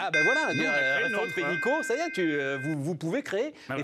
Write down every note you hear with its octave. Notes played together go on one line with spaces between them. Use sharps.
G6 C7 D#7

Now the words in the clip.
Ah ben voilà. Nous, on a créé réforme Pénico, ça y est, tu, vous, vous, pouvez créer les